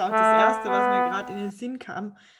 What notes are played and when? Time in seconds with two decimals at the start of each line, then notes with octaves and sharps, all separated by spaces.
0.12 A3
0.67 B3